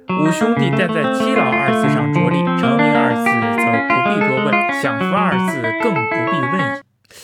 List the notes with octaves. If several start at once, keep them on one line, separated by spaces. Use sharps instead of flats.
F#3
D#4
A#3
C#3
A3
A3
C4
A3
F4
F4
A3
D3
D3
F3
F3
C4
A#3
D4
A#3
A#3
G4
A#3
F4
C#4
F4
G#3
A4
G#3
F4
C#4
C#4
F#3
F#3
F#3
E4
E4
A4
A4
E4
C#5
C#4
C#4